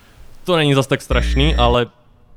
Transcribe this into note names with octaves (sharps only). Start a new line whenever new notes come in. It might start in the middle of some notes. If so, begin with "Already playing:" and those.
A#1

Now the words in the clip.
to není zas tak strašný, ale